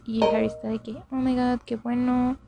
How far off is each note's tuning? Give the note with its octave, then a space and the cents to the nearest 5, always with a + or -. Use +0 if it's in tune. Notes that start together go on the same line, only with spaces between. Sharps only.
A#4 +0 D#5 +0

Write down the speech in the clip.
Y Harry está de que, oh my god, qué bueno.